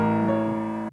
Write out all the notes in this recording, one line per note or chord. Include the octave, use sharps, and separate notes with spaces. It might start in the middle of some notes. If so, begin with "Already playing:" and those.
Already playing: A1 A2 E3 A#4
C#5